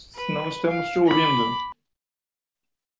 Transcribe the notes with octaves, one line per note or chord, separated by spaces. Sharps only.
B4
F5
B5 D6